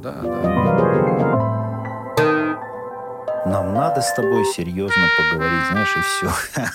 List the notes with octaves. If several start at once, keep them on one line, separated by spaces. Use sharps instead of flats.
B3 F4 D5
F3 F#3 C4 F4 D#5
C3 E3 F#3 A#4 C#5 F5
A#3 F4 G#4 C5 C#5
D3 B3 G4 A4
C#3 A#3 C#4 A#4 D#5 F5
D#3
D#5
D5
F5
D5
A6
G4
A#5
A#4
C4
G4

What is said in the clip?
Да, да, да нам надо с тобой серьезно поговорить, знаешь, и все.